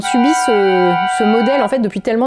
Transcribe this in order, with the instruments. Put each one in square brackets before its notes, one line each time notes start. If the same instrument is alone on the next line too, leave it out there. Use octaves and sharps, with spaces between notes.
[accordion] F#5 G5 B5 F6